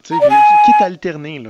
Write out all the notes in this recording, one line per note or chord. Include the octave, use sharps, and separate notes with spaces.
A#5
D5
G#5